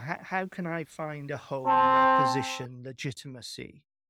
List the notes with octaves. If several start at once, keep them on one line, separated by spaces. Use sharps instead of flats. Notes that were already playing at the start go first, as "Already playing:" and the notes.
C4 C5 A5